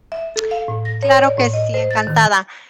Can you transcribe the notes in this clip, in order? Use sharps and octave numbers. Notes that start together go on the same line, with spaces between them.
E5
A4
F5
A2
A#6
C#5
D5
A2
D#5
C5
A6
D#3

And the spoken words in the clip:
Claro que sí, encantada.